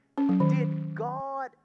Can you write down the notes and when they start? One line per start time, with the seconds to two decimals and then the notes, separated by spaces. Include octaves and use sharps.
0.18 C#4
0.29 F#3
0.40 D#3